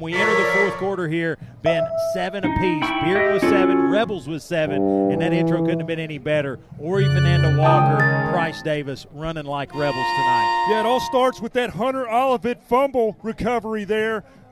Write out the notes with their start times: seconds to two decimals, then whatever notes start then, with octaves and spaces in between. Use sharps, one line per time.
0.12 F3 A4 A#4 C#5 D5 B6
1.66 E5
2.44 D#4
2.82 E4 G5 B5 C#6
3.15 G4 D#5 E5 G5
3.42 C#4 F4 F#4 A4 C#5
4.65 G2
5.12 E3
6.94 F2 C#3 D5 F#6
7.63 D#3 G#3 C#4 G5 A5 D#6
8.00 A6
9.71 F4 A#5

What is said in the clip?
We enter the fourth quarter here, been seven apiece. Bearden was seven, Rebels was seven, and that intro couldn't have been any better. Ori Vananda Walker, Price Davis running like Rebels tonight. Yeah, it all starts with that Hunter Olivet fumble recovery there.